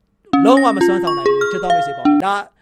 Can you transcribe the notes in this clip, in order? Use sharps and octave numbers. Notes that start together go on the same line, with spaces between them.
C#4
A#6
F4
C#6
G#4
F6
F5
D4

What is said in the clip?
လုံးဝမစွမ်းဆောင်နိုင်ဘူးချစ်တော်မိတ်ဆွေပေါင်းတို့ဒါ